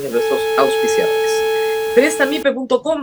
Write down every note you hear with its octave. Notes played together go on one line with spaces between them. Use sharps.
A4 G#5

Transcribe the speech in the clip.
de nuestros auspiciadores. Prestamipe.com,